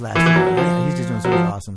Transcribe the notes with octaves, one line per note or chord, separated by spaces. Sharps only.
E3
E3
F#3
F#3
F3
F#3
F3